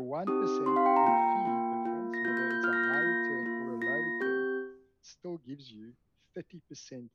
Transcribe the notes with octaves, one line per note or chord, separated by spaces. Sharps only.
C4 D#4 G4 D#6
C4 D#4 G4 C6
F5
G5
A#5
A#3 F4 G5
A#3 F4
A#3 F4
A#6
A#3 F4 G6
G6
G6
A#3 F4 F6
A#6
G6
A#6
A#3 F4
A#3 F4
A#3 F4 A#6
C4 G4 G6